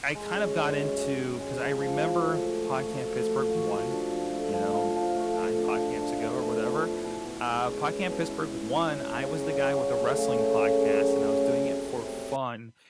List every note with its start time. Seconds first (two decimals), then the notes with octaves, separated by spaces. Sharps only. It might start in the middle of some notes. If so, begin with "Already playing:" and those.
0.15 G#3
0.34 F#2
0.56 G#3
0.77 F#2
0.97 F#2
1.19 D#3
1.39 G#3
1.61 F3
1.81 F3
2.02 F#4
2.23 A3
2.44 F3
2.66 F#4
2.86 A3
3.07 A3
3.28 F3
3.49 F#4
3.70 F3
3.91 D4
4.11 F3
4.32 A3
4.53 F3
4.74 F3
4.96 F3
5.16 A3
5.37 F3
5.58 D4
5.79 F3
6.00 D4
6.21 A3
6.42 F3
6.63 B2
6.83 E4
7.04 B2
7.25 B2
7.46 G#3
7.68 C#4
7.88 E4
8.09 B2
8.30 E4
8.51 E4
8.71 C#4
8.93 E4
9.13 C#3
9.35 F#3
9.55 F#3
9.76 C#3
9.97 A3
10.18 C#3
10.39 A3
10.61 C#3
10.81 C#3
11.02 F#3
11.23 A3
11.44 A3
11.64 C3
11.86 C3
12.06 C3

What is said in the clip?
I kind of got into because I remember PodCamp Pittsburgh one, you know, nine PodCamps ago or whatever. Uh, PodCamp Pittsburgh one, I was the guy with a wrestling podcast, and I was doing it for fun.